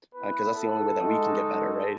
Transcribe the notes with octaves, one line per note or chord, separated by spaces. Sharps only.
B3 E4 B4
A4
G#3 D#4 F#4